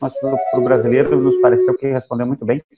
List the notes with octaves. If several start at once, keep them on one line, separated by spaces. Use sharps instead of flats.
C#5
E5
F#5
E5
F#4
F#4
A4
B4
A4
F#4
F#4
F#4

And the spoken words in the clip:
mas para o brasileiro nos pareceu que respondeu muito bem.